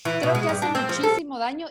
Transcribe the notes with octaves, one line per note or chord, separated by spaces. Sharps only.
E3
B2
G#3
G2
D4
C4
F3
A4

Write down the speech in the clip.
creo que hace muchísimo daño.